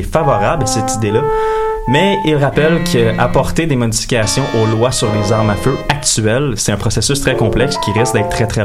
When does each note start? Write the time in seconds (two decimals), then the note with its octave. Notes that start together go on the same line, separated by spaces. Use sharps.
0.21 G#5
0.55 C4
1.08 A4
1.85 A5
2.53 F3
4.22 C#4 D5 D#5 A5
5.04 F#2 E3 G#3 C5
7.10 C#4
7.31 F4 G4 A4 C#5 D5
7.58 F#3 C#4 A4 F5 F6
7.74 E5 A#5 B5
7.97 E4 A4 E5 G5 A5 D6
8.17 F#4 C5 F5 A5